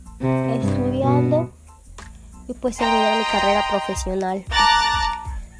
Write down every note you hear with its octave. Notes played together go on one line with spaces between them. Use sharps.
C3
G2
B2
D#5 G5 A#5 C6
A5 A#5 D6 F#6 A6 A#6